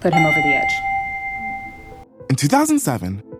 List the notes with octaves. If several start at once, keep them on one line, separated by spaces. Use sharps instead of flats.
G5 C7